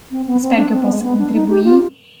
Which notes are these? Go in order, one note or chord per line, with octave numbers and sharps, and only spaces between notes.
C4
B3
C4
D4
C4
B3
G#3
B3
D4
D#4
G4
F4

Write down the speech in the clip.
Espero que eu possa contribuir.